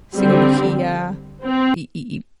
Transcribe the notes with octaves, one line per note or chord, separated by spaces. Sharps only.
D3 G3 C4
C4